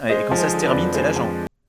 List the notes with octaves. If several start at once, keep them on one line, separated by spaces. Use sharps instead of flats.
G#3 C5 D#5
F3
G#4 C5
D3
B4 D5
F2
G#3 G#4 C5
F3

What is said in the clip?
Ouais, Et quand ça se termine, t'es là genre